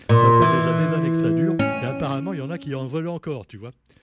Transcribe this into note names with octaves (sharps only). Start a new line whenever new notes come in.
A#2
E3
C#4